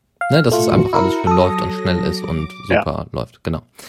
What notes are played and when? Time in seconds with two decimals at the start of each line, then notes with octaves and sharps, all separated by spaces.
0.21 F5
0.51 A3 F4 F#4 C#7
0.93 E4 A#4
1.27 F#3 A4 D#6 A#6
2.14 D6